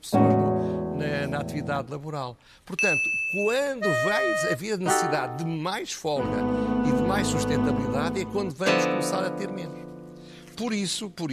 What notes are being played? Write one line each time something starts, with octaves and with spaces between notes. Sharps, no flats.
E2 A2 G#3 C#4 F#4 F#5
E7
D#5
D#4 F#4 G4 A4
G#1 A3 B3
D3 F3 B3 E4 D#5 A5